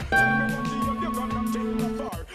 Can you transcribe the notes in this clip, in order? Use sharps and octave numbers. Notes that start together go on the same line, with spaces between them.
A3 B3 G5 C#6
A4